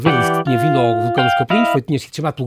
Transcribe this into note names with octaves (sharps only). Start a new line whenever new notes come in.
E3 G4 D5 F#5 G5
F4
F5 G5
E4 D#5 F5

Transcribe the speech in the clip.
vez, ele disse que tinha vido ao vulcão dos Capelinhos, foi, tinha sido chamado pelo